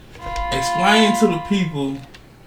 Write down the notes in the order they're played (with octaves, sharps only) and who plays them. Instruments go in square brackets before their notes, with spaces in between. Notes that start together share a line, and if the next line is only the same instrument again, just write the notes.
[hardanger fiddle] F4 B5